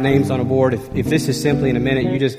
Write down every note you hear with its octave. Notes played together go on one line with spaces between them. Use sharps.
G2 D3
D#1 G2
C3 D#3 A#3
C2 D3 B3
A#2 D#3 F#3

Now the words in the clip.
names on a board. If, if this is simply in a minute you just